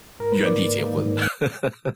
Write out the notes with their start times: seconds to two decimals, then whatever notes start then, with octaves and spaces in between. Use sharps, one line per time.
0.20 G#2 A#4
0.32 B4
0.39 D#3 A#3 D#4
0.46 D5
0.59 G#2
0.78 D#3 A#3 D#4
0.97 G#2